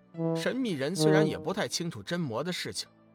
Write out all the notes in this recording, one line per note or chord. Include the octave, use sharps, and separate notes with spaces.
E3
D#3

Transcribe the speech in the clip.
神秘人虽然也不太清楚真魔的事情，